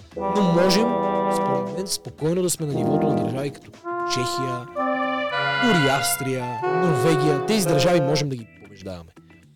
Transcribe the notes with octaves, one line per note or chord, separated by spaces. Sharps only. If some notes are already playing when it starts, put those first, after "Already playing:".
E2 G3
E2 G2 D#3 G#3 F4
F4
C4 D5
C#3 B4 F5
A5
C#3 E3 F#4
F3
A4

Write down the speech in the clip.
Но можем, според мен, спокойно да сме на нивото на държави като Чехия, дори Австрия, Норвегия. Тези държави можем да ги побеждаваме.